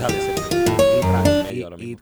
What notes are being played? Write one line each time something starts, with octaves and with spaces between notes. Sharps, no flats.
G4
D#5
F4
A2
C#5
F#2
D4